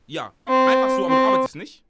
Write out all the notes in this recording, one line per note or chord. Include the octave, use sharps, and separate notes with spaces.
C4
C4